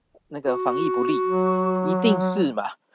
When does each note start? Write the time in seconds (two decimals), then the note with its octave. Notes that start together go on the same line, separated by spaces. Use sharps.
0.48 F#4
1.25 F#3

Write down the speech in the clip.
那个防疫不力？一定是嘛？